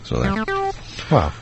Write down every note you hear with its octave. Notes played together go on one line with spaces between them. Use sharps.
G3
A3
G4